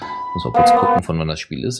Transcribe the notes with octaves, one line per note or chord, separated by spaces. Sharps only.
B5
A#3 B3
A#3 B3